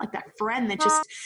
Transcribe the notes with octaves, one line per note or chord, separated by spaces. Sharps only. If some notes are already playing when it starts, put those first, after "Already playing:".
D#4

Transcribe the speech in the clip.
Like that friend that just